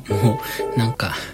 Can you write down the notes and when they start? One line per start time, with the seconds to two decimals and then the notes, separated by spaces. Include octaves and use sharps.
0.10 A4
0.59 A4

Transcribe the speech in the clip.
もうなんか